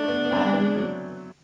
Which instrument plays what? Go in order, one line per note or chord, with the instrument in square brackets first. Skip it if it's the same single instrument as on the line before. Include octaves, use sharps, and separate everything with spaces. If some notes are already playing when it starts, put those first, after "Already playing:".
Already playing: [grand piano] A3 [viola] D4
[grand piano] B3
B3
C4
E3
F#3